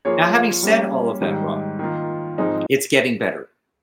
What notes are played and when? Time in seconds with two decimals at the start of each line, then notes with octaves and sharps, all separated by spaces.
0.05 F3 A#3 F4 G#4 C#5
0.63 G3 A#3 C#4
1.21 G#2 D#3 G3
1.79 D#3 A#3 F4
2.38 G#2 F3 G#3 C4 D#4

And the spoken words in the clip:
Now, having said all of that, Ron, it's getting better.